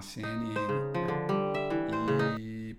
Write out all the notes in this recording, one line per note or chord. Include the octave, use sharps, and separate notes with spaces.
D#4
C5
C#3
F3
D3
G3
E5
E3
C5
C#3
D#4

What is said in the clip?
CNN, né? E,